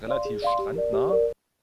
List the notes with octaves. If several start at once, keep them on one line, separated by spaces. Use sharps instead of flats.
D5 F5 C6
G#4
D5 F5 C6
G4
A#4 D5
G4
A#4 D5